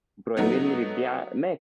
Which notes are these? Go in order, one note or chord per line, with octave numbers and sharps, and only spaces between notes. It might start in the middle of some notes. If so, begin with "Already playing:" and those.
F#3 A3 B3 D#4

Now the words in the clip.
primarily بتبيع ماك